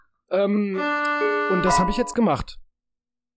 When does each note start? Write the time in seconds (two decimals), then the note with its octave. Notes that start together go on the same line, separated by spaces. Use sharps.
0.76 D4
1.21 G#4
1.67 F5 A#5 B5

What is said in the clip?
Ähm, und das habe ich jetzt gemacht.